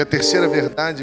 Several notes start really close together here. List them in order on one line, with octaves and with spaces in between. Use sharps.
A#4 G4 D4 A4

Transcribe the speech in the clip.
a terceira verdade,